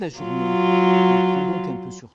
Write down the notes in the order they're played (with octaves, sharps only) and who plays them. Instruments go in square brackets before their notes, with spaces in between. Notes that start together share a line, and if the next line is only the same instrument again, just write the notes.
[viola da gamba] F#3 F4